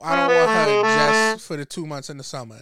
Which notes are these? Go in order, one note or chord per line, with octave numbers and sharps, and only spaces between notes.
C#4
B3
A3
G#3
A3
A3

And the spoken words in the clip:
I don't want her just for the two months in the summer.